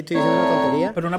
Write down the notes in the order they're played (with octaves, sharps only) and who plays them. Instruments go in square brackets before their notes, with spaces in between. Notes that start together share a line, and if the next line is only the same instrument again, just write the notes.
[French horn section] A2 D5 [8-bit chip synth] C4 [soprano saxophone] C#5 [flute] A#5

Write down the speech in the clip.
estoy diciendo una tontería, Pero una